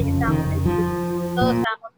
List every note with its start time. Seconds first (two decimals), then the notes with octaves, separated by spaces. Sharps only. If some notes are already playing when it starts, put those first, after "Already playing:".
Already playing: F1 F2 C#3
0.28 D#3
0.66 F3
1.41 A#2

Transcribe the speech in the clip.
y estábamos en círculo. Todos estábamos